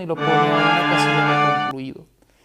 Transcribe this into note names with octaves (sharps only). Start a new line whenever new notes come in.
D3 G#3 D4 D5 F#5
F5 G#5
F5 G#5
D5 F#5